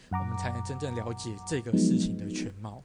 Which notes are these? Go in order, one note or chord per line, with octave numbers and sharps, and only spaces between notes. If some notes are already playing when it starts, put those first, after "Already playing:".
F#2 F#5 A#5 D6
F3 F#3 G#3 B3 D#4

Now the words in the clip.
我们才能真正了解这个事情的全貌。